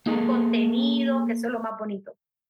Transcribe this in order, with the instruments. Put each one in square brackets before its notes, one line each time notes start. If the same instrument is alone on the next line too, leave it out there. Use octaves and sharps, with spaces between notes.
[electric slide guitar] A#3 G#4 A4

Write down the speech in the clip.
tu contenido, que eso es lo más bonito.